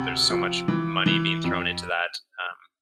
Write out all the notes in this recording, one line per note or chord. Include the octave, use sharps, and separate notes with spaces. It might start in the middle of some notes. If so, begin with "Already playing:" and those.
Already playing: D2 C3
F3
E3
E3
F2